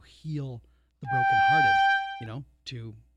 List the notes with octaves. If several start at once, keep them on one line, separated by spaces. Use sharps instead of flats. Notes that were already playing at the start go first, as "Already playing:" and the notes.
G5